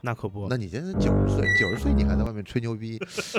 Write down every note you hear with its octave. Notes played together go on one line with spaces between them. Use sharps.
G1
B6
C#2